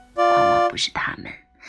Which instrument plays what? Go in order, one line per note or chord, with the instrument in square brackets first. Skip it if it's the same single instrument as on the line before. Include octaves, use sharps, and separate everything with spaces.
[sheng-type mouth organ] F4 D5